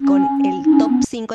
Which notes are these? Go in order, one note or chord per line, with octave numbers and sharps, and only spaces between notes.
C#4
D#4
C#4
B3